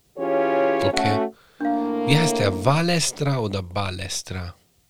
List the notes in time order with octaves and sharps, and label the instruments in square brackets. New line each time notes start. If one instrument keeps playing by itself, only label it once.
[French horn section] E3 C#4 F4 G4 G#4 C#5
A3 C#4 F#4
[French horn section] A2 A#3 [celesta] D4 F5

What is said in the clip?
Okay. Wie heißt der? Valestra oder Balestra?